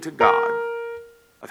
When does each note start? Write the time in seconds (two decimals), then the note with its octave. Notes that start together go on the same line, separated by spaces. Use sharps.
0.21 A#4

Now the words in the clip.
to God, of